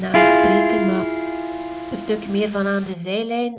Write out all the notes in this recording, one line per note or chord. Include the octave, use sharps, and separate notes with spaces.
E4 F4 G#4